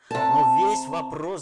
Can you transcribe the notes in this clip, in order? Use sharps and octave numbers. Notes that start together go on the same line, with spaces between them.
C3 A5